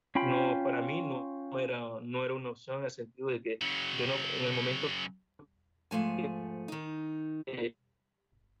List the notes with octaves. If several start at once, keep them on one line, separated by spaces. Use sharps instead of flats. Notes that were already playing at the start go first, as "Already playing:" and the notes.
C#4 F4 G5 B5
C#3 F#3
G#2 F3 A3 G#5
D#3 D#4